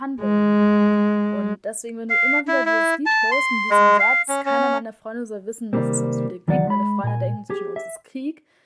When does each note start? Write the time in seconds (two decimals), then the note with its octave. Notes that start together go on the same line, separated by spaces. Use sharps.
0.21 G#3
2.10 F5
2.48 E4
2.66 E4
3.06 A5
3.32 C6
3.70 G#3
3.99 F5
4.29 C#4
4.45 C#4
5.73 C3 D#3 F3 G3 A#3 C4
6.48 C#2 D#3 E3 F#3 D5 F#5
6.67 G#3 B5
7.03 A#2 G#5
7.50 G4 G#4
7.76 E5